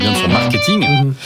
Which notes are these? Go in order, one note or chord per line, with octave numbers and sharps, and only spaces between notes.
B3
F#3
B2 D5
D5
G5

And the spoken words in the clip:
vient de son marketing mm-hmm.